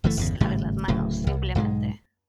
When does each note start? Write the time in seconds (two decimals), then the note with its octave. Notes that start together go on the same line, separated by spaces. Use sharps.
0.04 F#1 E3 A3
0.17 G1 E2 C#3
0.41 G#1 A2 C#3 G3
0.88 D1 A2 C#3 F#3
1.27 C2
1.55 B1 G#2 F3 G#3